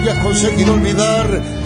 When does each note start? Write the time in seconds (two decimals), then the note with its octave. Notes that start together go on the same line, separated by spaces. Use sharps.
0.17 G#3